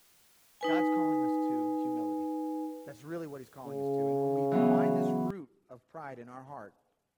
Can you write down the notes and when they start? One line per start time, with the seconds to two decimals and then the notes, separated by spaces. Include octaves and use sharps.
0.61 D#4 B4 G#5
3.67 C#3
4.52 E3 F#3 B3